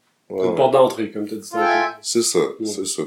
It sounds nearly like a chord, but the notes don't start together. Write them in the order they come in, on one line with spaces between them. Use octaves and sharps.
F4 A4 G5 G#5 E5